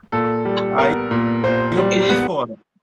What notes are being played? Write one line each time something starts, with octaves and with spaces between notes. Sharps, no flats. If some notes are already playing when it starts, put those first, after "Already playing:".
A#2 A4
G3
B3 A#4
A#2
A#2 C5
G3
B3 F#5